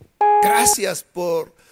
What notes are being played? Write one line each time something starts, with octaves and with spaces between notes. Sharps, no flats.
G#4 G#5